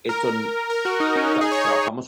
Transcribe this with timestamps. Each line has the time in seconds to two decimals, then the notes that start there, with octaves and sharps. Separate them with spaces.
0.09 A#4
0.70 A#4
0.85 F#4
0.95 F#4
1.00 D#4
1.16 C#4
1.27 C#4
1.31 D#4
1.41 G#4
1.52 C#5
1.62 G#4